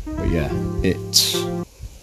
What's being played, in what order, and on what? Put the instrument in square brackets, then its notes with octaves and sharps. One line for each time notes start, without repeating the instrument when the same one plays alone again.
[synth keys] D#4
E4
F4
F#4
G#2 F3 F4 G4
A2 F3 F4 G4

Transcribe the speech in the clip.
but yeah, it's